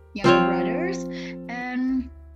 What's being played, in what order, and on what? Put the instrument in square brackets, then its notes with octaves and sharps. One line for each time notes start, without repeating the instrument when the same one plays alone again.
[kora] F3 C4 F4 C#5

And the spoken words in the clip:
younger brothers. And